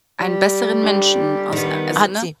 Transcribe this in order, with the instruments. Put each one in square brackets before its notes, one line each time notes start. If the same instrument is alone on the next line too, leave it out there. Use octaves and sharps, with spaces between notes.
[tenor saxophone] G3
[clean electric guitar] D3 G4
[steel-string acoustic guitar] D#3 B3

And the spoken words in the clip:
einen besseren Menschen aus. Also, hat ne? sie.